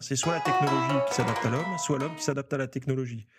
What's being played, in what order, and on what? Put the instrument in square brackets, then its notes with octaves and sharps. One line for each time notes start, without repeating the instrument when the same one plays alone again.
[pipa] G#4 [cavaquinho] B4
[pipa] F#4
[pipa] E4 [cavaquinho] E5 B5
[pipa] C#4
[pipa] B3 [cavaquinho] B4
[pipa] A#3
G#3
A#3
[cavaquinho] E5 B5
D#4